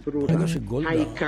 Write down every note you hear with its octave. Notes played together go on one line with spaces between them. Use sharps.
E3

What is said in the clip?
ברגע שגולדה